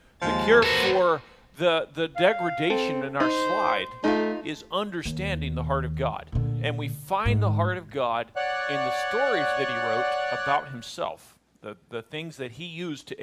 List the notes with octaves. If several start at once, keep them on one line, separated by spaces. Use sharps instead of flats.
D#2 F3 G#3 A6
A#3 F#4 A4 B4 C5
F5
C4 A4
D#4 C5
A3 D#4 F4
D#2
A#2 D3
G#2
C#5 D5 F#5 F#6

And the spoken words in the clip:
the cure for the, the degradation in our slide is understanding the heart of God. And we find the heart of God in the stories that he wrote about himself, the, the things that he used to